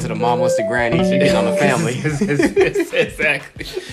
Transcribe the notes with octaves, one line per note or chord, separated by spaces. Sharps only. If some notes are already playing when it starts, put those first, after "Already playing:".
Already playing: E3
B4
C5
E5
D5
E3
F#3 D5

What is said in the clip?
to the mamas, the grannies, you getting on the family. exactly,